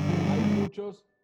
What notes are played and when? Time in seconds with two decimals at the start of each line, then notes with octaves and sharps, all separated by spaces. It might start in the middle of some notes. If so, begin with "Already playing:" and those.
Already playing: G2 D3
0.09 F3
0.26 G3
0.39 A3
0.44 G#3